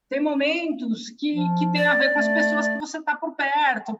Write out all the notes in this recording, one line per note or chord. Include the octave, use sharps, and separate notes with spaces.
F3
D5
A3